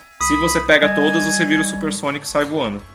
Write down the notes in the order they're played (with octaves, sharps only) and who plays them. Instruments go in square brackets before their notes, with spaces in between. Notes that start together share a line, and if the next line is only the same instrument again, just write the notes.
[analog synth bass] C2 [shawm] B5 [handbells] D#6
[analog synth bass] G3 [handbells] D#5 [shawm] G#5